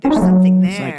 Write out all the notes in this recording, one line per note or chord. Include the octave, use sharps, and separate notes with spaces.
C#4
D#4
A3
F#3